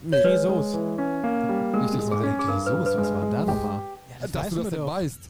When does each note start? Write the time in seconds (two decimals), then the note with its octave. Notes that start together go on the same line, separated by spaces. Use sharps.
0.12 C#5
0.24 G#3 B4
0.49 G#3
0.74 E3
0.98 C#4
1.24 A#3
1.49 G3
1.73 G#3 A#4
1.99 G#3
2.11 G#4
2.23 C#4
2.39 G#4
2.48 G2 A#4
2.66 B4
2.73 G2
2.86 B4
2.98 G#3
3.04 B4
3.22 G#3
3.48 G4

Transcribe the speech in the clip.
Nee, Grisos. richtig. Was war denn Grisos? Was war denn da nochmal? Ja, Dass du das denn weißt.